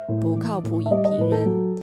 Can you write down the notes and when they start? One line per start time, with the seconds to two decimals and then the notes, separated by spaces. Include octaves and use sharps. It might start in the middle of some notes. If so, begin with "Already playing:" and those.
Already playing: E5
0.09 A2
0.35 E3
0.63 A2
0.86 E5
0.91 G3 D#5
1.05 D#5
1.18 A2 B4
1.32 A4
1.46 F#3